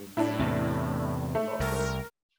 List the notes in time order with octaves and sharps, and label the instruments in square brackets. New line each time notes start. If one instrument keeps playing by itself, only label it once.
[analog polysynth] A2 [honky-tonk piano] D4 E4
[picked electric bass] E2 C3
[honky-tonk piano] A3
[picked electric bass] C2 [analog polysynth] A#4